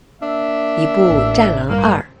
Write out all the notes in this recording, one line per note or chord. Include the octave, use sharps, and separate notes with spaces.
A#3 D4 E5
A1
G2 A#3